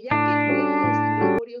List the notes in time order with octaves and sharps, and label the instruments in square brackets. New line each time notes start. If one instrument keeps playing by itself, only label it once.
[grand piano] A2 [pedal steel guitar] D4
[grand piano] G3 C#4 F#4 A4
A2
G3 C#4 F#4 A4